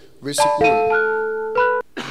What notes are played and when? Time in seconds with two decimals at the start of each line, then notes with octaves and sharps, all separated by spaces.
0.38 D5 A5 B5
0.61 A4 F5 D#7
0.90 A5 F6 F#6
1.55 B4 B5 F#6